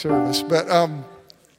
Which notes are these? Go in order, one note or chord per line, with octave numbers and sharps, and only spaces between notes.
D4 G4 F5 F#5